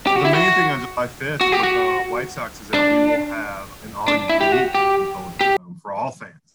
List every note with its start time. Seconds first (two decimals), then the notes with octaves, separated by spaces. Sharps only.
0.07 G4
0.16 F#4
0.25 E4
0.33 F#4
1.41 F#4
1.52 G4
1.63 F#4
2.74 D4
4.08 D4
4.29 E4
4.41 G4
4.52 F#4
4.75 G4
5.41 G4